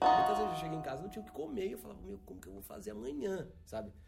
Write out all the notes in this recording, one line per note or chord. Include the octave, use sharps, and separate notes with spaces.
D#4 F4 F#4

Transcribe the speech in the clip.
Muitas vezes eu cheguei em casa não tinha o que comer e eu falava, meu, como que eu vou fazer amanhã, sabe?